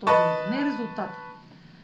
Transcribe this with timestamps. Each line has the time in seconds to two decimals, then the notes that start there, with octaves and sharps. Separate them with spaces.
0.07 B4 D#5 A5 C#6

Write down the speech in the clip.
този избор. Не е резултата.